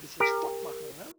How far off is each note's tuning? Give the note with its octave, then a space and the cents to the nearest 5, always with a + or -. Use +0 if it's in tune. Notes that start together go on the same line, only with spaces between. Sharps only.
G4 +25 A#4 +0